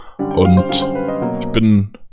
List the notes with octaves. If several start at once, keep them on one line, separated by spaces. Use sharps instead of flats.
F#2 D3 G3
G5
F5
C5
F#2 D3 G3 F5
C5
B4
D#5
B2 F#3 A#3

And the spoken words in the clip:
Und ich bin,